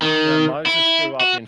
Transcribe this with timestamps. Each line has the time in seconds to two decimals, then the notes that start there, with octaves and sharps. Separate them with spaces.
0.02 D#3
0.66 E4
1.21 F#4